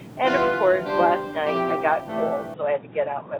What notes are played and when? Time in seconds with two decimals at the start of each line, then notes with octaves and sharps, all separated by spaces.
0.22 G2 E3 B3 F4 B4
0.83 G3 D4 G4 C5
1.45 F3 C4 E4 G4
2.05 C3 E3 A3 D4 G4